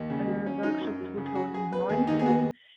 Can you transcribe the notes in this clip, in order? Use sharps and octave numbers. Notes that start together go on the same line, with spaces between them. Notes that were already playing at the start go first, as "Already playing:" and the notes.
Already playing: D#2
C#3
F#3
C#4
F#3 D#4
F#2
F#3
C#3
G#4
C#3 F#4
F#3 G#4
B3 B4
D#2 G#4
D#2 D#4
G#4
B3 F#4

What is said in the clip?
äh, Workshop 2019